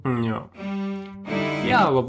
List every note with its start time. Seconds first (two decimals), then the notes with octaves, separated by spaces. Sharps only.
0.55 G3
1.25 D3 G3 D#4 E4